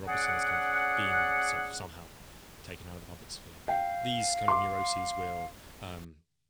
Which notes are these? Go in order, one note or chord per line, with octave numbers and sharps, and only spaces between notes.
C#4 G#4 D5 F#5
F5 G5
C6 D6